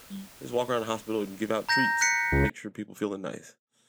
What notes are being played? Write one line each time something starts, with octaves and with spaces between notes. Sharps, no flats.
A#5 G6 A#6
F#6 B6 C#7
C#2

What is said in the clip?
just walk around the hospital and give out treats, make sure people feeling nice.